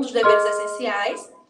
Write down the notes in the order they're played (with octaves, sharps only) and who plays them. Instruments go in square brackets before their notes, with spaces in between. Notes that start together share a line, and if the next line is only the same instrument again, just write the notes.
[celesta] G#4 D#5 C6 F6